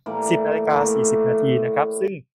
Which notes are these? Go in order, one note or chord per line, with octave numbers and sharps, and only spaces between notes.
A2 E3 G3 A#3 D5
A2 E3 A#3